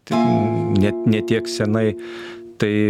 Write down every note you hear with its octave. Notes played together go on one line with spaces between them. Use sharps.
A#3 F4 E5 G#5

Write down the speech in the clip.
net netiek senai tai